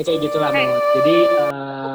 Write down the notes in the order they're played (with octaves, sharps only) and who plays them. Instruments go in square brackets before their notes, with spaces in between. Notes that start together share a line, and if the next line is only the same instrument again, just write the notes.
[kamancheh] D5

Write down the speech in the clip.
kayak gitulah Eh, Mut. Jadi Lu eh,